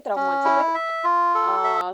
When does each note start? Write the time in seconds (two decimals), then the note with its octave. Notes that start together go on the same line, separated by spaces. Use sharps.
0.16 C#4
0.45 E4
0.74 E5
1.04 F4
1.35 A4
1.64 E5